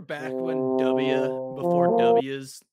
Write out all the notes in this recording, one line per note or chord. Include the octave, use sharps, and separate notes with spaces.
C3
F3
A#3